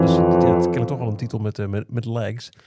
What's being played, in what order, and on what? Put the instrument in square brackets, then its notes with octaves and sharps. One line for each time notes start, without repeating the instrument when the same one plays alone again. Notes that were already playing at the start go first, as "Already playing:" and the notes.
Already playing: [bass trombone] F2 [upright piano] E3